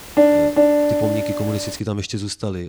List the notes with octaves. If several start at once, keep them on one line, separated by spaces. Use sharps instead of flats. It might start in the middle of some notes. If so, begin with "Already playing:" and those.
D4
D4